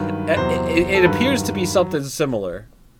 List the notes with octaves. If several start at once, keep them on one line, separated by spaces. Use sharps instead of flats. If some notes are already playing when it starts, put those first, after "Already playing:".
Already playing: G2 D#3 F#3 B4
B4
E2 C3 F#3 C5
A4
G2 D#3 F#3 B4
F#3